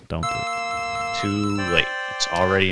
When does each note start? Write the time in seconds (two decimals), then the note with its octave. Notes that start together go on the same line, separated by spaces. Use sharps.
0.23 A#3 C6 E6
1.58 C5 D5 G5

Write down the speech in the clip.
don't do it. Too late. It's already